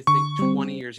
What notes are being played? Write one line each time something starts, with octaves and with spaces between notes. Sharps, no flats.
D3 C#6
G3 C4